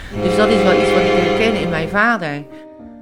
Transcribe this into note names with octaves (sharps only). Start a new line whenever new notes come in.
G#2 G3 F4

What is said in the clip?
Dus dat is wel iets wat ik herken in mijn vader.